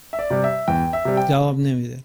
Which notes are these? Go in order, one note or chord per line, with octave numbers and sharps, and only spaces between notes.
E5
D5
C3 G3
E5
E2 G5
E5
C3 G3
G5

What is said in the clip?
جواب نمیده.